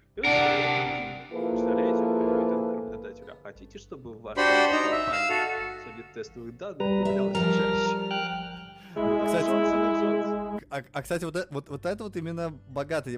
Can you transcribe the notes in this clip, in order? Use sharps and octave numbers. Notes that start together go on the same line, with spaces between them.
C3 D4 A#4 F#5
F3 A#3 E4 G#4 A4 B4
D4 F#4 G4 C5 B5 C6
D#4 A#5
E5
F5 E6
F#4 A4
G3 B4 A#5
G3 E5
F3 G3 A#4 A#5 F6
G5 F6 F#6
G#3 E4